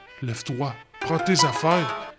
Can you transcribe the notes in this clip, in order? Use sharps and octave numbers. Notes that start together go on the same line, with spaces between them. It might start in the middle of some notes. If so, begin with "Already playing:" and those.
G4
F4
B5
G#4
A3
G#3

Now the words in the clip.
Lève-toi, prends tes affaires